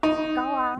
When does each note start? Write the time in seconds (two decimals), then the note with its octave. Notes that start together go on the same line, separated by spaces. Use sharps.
0.03 D#4